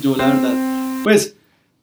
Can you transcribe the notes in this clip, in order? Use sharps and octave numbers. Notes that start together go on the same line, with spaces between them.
C4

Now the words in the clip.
Yo, la verdad, pues